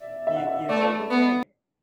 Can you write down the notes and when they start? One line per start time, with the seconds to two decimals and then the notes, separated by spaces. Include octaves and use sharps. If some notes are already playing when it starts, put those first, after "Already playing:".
Already playing: D5 E5
0.27 E5
0.36 F#5
0.47 E5
0.69 A3 D5
0.77 B4
0.83 D5
1.10 B3